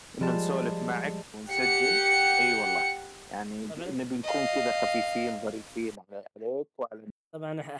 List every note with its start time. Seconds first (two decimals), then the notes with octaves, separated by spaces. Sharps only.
0.21 F3 G3 G#3 A5
1.50 G4 F#5 C#7
4.23 D#5 F5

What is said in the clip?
إنه نسولف معك ونسجل. إي والله. يعني. نبي نكون كذا خفيفين ظريفين على- عليك وعلى طبعا